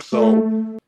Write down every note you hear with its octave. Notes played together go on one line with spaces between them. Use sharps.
A3